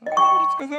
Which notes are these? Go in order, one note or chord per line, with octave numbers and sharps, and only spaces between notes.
D#5
G5
C#6
G5